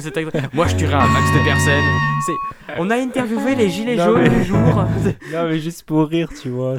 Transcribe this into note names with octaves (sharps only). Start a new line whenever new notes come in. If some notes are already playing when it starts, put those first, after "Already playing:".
F#2
D3 A3 A#3 A#5 C#6
C#4
C3 F3 F#3 A#3 B3
A1 D#2 E4 C#5 E5